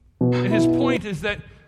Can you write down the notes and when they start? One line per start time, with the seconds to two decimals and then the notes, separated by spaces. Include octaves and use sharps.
0.21 B2
0.51 E4
0.82 B3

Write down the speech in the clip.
And his point is that